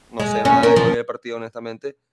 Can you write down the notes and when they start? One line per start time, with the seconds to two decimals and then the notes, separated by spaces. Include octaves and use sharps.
0.20 G#3
0.45 C#4
0.63 A#4
0.76 F3